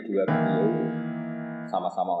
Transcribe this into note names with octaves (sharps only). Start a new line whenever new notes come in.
D#3 E3 A#3 E4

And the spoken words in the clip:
dua beliau sama-sama